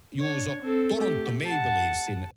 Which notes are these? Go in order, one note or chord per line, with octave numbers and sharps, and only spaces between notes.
D4 C#5
C4 A4
A3 G4
F#5 A5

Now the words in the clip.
Juuso, Toronto Maple Leafsin